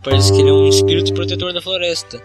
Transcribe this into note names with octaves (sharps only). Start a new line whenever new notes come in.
G2